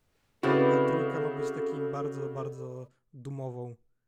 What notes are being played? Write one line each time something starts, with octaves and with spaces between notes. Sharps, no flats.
C#3 C4 E4 F#4 A4 B4 D5 D#5